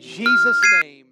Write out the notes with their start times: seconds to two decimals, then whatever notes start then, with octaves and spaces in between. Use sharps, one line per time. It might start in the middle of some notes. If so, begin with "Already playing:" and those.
0.26 F6
0.63 G#6 C7 D#7